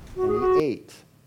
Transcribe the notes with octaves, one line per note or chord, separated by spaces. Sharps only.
F#4
G#4
F#4